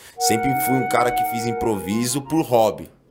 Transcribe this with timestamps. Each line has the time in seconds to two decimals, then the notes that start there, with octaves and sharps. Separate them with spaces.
0.17 A#4 F#5
0.52 D#4
0.86 D#4
1.20 A#4
1.55 B4 G#5
1.89 F4
2.23 F4 A#5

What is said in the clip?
Sempre fui um cara que fiz improviso por hobby,